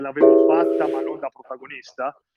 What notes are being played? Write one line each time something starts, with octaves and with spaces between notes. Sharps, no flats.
E4 G4 G#4 B4 C#5 E5